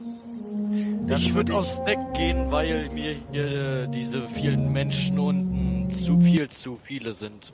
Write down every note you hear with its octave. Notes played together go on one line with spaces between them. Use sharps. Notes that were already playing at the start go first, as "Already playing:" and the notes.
Already playing: A#3
G#3
F2 C3 A#3
C4
C2 C3 C4
A#3
D#2 C#3
A#3
D#2 C#3 G#3
G#3
F#3
C#2 C3 F#3
F3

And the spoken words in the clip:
Dann ich würde würde aufs Deck gehen, weil mir hier äh, diese vielen Menschen unten zu viel zu viele sind.